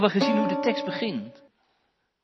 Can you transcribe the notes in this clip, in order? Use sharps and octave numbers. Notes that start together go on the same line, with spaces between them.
C#4 D4